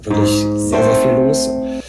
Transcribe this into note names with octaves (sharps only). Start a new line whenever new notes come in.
G#2
A3 C4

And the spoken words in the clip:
wirklich sehr, sehr viel los.